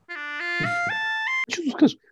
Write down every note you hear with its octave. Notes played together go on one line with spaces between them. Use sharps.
F4
D4
F4
F5
A5
C6